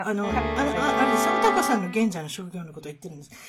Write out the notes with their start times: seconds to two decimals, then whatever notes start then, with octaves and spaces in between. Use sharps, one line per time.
0.23 D2 A3 A#3 G#4
0.86 B3 C#4 G4